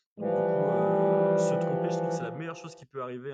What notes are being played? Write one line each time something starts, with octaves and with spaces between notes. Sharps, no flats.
E3 F3 G3